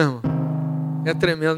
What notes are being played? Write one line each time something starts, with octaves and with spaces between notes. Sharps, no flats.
C3 D#3 C4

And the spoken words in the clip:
irmão? É tremendo,